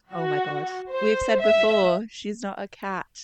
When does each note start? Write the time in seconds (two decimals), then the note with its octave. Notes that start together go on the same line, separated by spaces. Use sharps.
0.13 F#4
0.92 C5
1.41 E5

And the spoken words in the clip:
Oh my god. We've said before, she's not a cat.